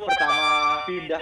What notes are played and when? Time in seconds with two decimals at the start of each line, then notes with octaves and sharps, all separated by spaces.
0.08 G5
0.18 G#6
0.27 D6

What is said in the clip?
pertama pindah